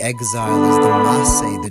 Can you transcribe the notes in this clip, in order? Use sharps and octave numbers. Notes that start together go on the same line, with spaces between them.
B5
D3 B3 D4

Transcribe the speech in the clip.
exile is the masse, the